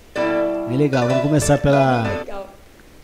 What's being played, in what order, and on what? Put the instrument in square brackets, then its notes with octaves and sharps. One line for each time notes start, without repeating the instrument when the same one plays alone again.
[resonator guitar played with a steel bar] B2 G3 E4 A4 D5
B4
D5
B4 E5
A4 D5
B4 E5
B4
B2 B3 D4 A4 D5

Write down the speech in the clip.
Bem legal. Vamos começar pela,